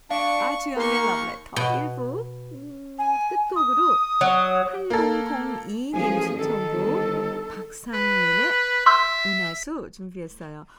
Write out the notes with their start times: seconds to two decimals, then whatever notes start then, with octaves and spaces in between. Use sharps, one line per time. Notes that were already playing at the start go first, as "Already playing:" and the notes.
0.11 D4 F5 C#6
0.77 D#2 A#3 A#4 C6 C#6
1.56 B2
2.99 G#5
3.56 D#6
4.21 F#3
4.90 A#3 A4
5.93 A1 F3 G#4 G#5
6.37 D#3 A4
6.74 G1
7.94 B4
8.86 E5 C6 E6 G6